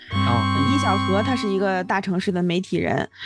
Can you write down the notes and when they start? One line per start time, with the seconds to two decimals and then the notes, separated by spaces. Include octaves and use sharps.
0.12 G2 G3 C4 C#6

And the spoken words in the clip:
哦，易小河他是一个大城市的媒体人，